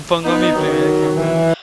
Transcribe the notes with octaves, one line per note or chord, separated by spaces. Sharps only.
B3 D#4
D#3 F#3
E3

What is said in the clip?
pongo mi primer ejemplo, ¿no?